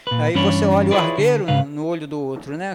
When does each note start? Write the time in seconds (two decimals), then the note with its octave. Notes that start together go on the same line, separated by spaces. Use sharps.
0.07 A#2 B4
0.34 G2 E3 C#4 D4 C#5 B5
0.91 E4 F4 G#4 B4 C#5 D5
1.18 D3
1.48 G#2 C#3 B4 F5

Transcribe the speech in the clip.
Aí você olha o argueiro no, no, olho do outro, né?